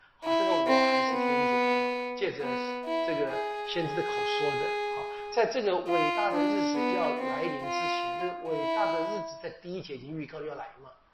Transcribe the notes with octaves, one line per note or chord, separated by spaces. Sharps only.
E4
C4
B3
B3
E4
G#4
G#4
F4
D4
B3
C4
F4
E4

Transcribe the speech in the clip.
好，这个我还是天主嘛？借着这个先知的口说的。好，在这个伟大的日子要来临之前，这个伟大的日子在第一节已经预告要来嘛？